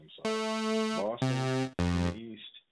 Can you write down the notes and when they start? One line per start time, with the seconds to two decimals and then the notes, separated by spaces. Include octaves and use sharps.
0.25 A3
1.22 C3
1.79 F2